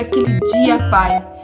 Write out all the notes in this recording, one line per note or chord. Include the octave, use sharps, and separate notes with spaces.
G4
B2
G#4
E5
D#4
F#2
A1
F#5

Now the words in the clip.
aquele dia, Pai,